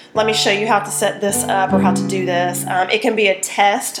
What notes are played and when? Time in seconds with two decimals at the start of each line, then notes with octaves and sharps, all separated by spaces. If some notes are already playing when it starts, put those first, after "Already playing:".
0.15 D3
1.29 D3 B3
1.69 C#3 G3 E4 F4 B4